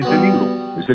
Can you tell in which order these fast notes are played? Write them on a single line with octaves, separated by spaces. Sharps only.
F#4 B3 G3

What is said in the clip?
ese libro, ese